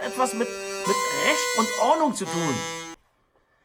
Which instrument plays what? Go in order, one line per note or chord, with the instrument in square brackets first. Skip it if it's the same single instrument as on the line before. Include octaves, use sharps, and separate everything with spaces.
[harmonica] G3
B4 C6
E3